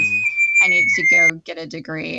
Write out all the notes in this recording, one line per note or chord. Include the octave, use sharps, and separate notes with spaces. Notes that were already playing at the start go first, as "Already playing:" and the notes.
Already playing: D#7
D7
C#7
B6
C7